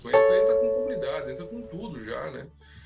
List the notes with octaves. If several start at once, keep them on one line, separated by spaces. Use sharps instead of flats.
A4 C#5 A5